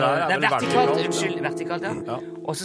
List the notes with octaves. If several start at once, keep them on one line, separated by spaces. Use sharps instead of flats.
E3 F3 A3 C#4 G#4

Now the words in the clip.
det er vertikalt, vertikalt, ja. unnskyld. Vertikalt, ja. Ja. Og så